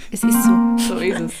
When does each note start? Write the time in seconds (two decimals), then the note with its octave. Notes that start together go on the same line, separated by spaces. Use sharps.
0.23 A#3
0.34 C4
0.44 A#3